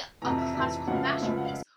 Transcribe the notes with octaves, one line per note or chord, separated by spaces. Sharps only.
F2 C3 E3 A#5
E5
F2 C3 E3 E5
C#2 C#3 F3 F#5
F5
E5
F5
C#2 C#3 F3
F#5
F5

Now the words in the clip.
a classical masterpiece